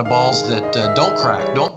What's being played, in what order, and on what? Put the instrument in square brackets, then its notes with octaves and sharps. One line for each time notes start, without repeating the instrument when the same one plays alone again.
[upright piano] D#3 F5
G#3
G#2
G#2 D#5
D#3 E5
G#3 E5
E3 D5
G3 C#5